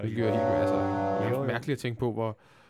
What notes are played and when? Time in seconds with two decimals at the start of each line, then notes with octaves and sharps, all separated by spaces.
0.17 G2 F#3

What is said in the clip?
Hvilket er helt altså, Jo, jo. mærkeligt at tænke på, hvor,